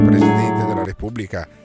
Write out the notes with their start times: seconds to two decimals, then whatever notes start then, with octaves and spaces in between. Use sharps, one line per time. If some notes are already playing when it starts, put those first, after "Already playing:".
Already playing: A2 G#3 D4
0.21 F#3 G#4